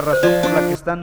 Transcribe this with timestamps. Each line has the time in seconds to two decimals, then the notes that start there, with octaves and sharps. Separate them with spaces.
0.13 C5
0.23 F3 D5
0.43 D4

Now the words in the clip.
razón por la que están